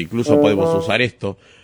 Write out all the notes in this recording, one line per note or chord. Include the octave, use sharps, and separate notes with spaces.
D3
E3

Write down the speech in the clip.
Incluso podemos usar esto